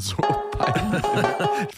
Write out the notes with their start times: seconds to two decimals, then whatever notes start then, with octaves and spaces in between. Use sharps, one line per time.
0.23 G#4
0.63 F#4
1.04 G#4
1.24 G4
1.44 G#4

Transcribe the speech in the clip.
so peinlich. Ich